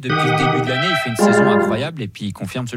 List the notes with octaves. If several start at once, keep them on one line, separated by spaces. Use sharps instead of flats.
D#3 G4 F#5 D#6
E5 G5
G3 G#3 F4